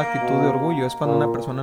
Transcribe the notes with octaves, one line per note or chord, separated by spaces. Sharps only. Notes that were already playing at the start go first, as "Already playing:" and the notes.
Already playing: A#3
B2
A#2